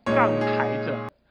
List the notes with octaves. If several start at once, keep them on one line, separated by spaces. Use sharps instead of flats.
A#2 G#3 D#4 C#5
G#4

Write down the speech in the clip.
杠抬着，